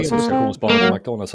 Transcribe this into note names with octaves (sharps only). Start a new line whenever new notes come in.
A#3
C4
A3 A#3
F#3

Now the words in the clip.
associationsbanan till McDonalds